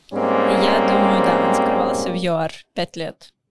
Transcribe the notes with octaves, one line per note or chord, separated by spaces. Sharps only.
G#2 G3 A#3 C4 C#4